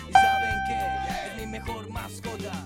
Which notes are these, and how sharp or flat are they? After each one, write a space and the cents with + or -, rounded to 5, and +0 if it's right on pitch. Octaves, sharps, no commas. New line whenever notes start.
G5 -15